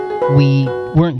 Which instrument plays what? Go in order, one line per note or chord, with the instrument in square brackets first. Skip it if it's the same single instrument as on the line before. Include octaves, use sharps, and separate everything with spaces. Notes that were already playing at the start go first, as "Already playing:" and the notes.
Already playing: [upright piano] F#4 G#4
G#4
[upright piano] F#4 [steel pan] B4
[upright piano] F#4 [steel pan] B4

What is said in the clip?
we weren't